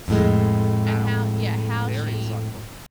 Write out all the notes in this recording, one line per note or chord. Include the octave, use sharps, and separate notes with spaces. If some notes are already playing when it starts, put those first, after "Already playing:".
F2 A2 G#3